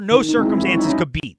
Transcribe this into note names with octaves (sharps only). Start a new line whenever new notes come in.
D#3
D#4
G#3 C4
E4
F#3 F#4
E4
D#4
C#4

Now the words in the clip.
no circumstances could beat?